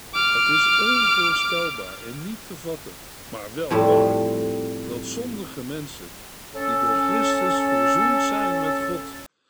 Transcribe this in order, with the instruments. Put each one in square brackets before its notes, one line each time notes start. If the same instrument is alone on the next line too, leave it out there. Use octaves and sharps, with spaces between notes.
[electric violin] D6 F6
[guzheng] F2 A2 G3 A5
[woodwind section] C#4 A4